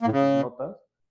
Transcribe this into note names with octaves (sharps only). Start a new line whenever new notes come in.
A#3
A2
C#3